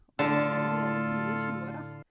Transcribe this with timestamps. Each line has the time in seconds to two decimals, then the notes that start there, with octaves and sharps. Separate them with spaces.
0.19 A2 D3 F4 A4 A5